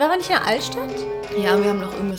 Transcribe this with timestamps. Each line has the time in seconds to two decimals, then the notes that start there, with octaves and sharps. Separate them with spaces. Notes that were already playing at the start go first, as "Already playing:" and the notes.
Already playing: A4
0.20 D#3 A3 C#4
0.54 C3 F#3 A3 C4
0.89 C#3 F#3 A3
1.23 E3 G#3 D#4 G#4
1.40 G#4
1.57 E3 C4 D#4 G#4
1.91 D#3 F#3 C4 G#4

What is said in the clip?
Waren nicht in der Altstadt? Ja, wir haben noch irgendwas.